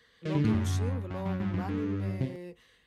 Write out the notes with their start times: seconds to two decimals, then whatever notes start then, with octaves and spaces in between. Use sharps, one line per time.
0.25 D#3
0.35 D3
0.44 A2
0.54 F#2
1.10 F#2
1.25 F#2
1.40 G2
1.54 F#2
1.69 G2
2.20 C3